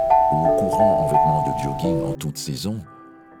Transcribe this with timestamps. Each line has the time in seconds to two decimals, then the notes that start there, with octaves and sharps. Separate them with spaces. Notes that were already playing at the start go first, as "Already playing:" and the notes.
Already playing: E5 G5
0.10 F#5 A5
0.45 D4 F#4 A4 E5 G5
0.73 A5
0.80 E5 G5
1.14 F#5 A5
1.84 E4 B4 D5